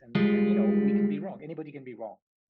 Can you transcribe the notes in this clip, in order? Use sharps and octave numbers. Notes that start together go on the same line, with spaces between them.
G3 G#3 F4